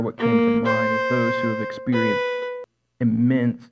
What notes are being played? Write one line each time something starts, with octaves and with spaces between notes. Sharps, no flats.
A#3
C5
B4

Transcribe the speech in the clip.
what came to mind, is those who have experienced immense